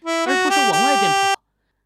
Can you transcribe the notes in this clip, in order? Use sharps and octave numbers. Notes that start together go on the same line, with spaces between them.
E4
F#4
G4
G4